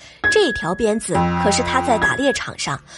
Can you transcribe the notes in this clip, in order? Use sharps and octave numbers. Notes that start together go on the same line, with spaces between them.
G#6
F2
G#6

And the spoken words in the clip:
这条鞭子可是他在打猎场上